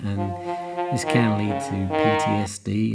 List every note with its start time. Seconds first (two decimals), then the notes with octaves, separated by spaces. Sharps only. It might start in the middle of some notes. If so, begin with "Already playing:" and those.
0.17 F3
0.46 F3
0.74 F3
1.03 D#3
1.47 C#3
1.90 D#3